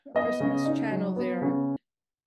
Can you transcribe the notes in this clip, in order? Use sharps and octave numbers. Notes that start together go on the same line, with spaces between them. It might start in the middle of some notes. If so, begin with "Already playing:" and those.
B3 D#5
C#3
D#4
F#3
B3
C#3